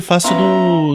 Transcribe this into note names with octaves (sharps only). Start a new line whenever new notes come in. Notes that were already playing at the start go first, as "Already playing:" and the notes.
B3 C#4 F4 B4 E5 A#5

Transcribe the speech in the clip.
faço no,